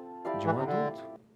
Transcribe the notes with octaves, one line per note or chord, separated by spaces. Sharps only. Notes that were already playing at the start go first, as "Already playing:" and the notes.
Already playing: C4 F4 A4
E4 G4 D5 F5
E3
C3
D3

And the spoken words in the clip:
de um adulto,